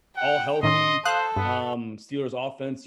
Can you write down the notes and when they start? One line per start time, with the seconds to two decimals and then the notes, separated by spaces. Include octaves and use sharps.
0.17 F#5 G5
0.63 A2 D#3 C#4 D#5 C6
1.05 A4 C5 F5 D#6 F#6
1.36 G2 B3